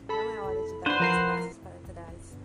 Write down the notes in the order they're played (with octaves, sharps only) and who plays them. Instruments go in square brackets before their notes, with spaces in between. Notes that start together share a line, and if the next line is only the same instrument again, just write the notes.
[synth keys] A4 B5
[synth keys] D4 C6 [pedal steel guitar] B4 C5 F#5
[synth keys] F3 A#4 C7